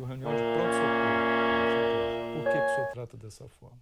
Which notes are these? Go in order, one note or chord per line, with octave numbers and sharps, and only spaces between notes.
A#2 A#3 E5
C#4
C#5 G#5